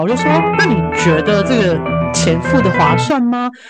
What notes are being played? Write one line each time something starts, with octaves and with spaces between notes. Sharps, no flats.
F2 D4
A4
E3 G#4
F2 G#4
E3 A4
E2
D3
A4
E2 B4
C5
D3
E2 D5
C3 E3
E2
C3 E3
E2 D5
B2
E2
B2
E2 C5
B2 C5
E2 B4
B2 A4